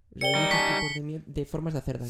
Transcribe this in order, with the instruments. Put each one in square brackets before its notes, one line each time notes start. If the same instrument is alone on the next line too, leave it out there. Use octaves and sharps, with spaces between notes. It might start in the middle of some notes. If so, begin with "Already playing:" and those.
[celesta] A#4 D5 G5 [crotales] C#7 G7
[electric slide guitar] G3 D#4
[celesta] G#5 A5 C#6 [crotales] B6